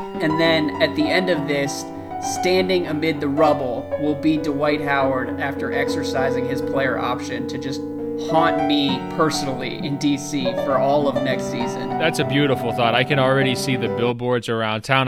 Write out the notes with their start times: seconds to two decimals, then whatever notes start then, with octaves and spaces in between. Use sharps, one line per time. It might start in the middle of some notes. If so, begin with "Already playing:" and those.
Already playing: G3 A#5
0.14 G3
0.30 B5
0.45 F#2
0.74 F#2 A#5
1.00 E5
1.05 F#2 F#5
1.35 E3 A#5
1.64 E3 G5
1.95 F#2
2.11 F#5
2.23 F#2 G5
2.36 F#5
2.55 F#2
2.86 F#2
3.15 F#2
3.37 E5
3.45 F#2 D5
3.76 F#2
3.92 C#5
4.06 F#2
4.36 D3 B4
4.66 F#2 A#4
4.76 B4
4.86 A#4
4.97 F#2 B4
5.27 F#2
5.57 A#3
5.72 B4
5.87 F#2
6.17 A#3 B4
6.48 D3
6.62 B4
6.77 F#2
7.08 D3
7.38 A#3
7.68 D3
7.99 A#3
8.29 D3 E5
8.38 F#5
8.47 E5
8.58 D3 G5
8.88 F#3 A#5
9.19 D3
9.34 F#5
9.49 D2
9.80 F#3
10.09 D2
10.40 F#3
10.45 C#5
10.57 D5
10.70 C#2 E5
11.00 B2
11.16 D5
11.31 G3
11.60 G3 A#5
11.90 B2 F#5
12.20 C#2 E5
12.51 B2 F#5
12.60 E5
12.69 F#5
12.81 G3 F#5
13.11 C#2 E5
13.41 G3 D5
13.72 G3
13.86 B4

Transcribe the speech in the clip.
And then at the end of this, standing amid the rubble will be Dwight Howard after exercising his player option to just haunt me personally in DC for all of next season. That's a beautiful thought. I can already see the billboards around town.